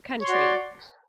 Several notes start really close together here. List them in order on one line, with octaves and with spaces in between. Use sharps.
C#5 C6 F#4 D5